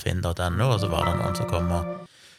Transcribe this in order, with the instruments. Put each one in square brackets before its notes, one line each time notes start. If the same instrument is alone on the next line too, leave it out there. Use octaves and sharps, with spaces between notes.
[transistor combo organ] A#2
F3 D5
[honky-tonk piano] A#5 E6 B6